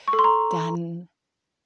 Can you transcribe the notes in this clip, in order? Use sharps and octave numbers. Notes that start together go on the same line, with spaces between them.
C#6
A4
C6
A#5